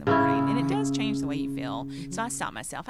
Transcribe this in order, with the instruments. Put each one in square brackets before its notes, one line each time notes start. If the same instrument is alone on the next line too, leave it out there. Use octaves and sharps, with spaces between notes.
[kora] C#3 C#4 E4